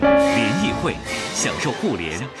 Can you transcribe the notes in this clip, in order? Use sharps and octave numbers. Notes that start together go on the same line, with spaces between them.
C#4 D5 G#5